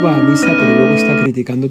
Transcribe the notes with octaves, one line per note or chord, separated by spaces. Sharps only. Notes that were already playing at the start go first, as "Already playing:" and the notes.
Already playing: D4 D#4 D6 F6 A#6
C#4
B3 F6 A#6 D#7
A3